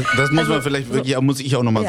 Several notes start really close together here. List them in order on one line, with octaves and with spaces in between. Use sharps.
D#6 F#6 C#7